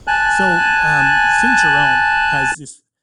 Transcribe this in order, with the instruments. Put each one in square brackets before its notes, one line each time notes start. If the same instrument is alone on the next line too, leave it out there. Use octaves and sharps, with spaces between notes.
[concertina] G#5 A5 F#6